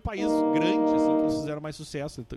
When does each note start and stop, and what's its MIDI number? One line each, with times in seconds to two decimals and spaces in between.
0.19 1.51 43
0.19 1.51 58
0.19 1.51 63